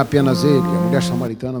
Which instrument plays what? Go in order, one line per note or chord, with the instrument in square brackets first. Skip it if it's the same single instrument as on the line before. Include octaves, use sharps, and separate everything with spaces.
[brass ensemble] F3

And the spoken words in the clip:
apenas ele, a mulher samaritana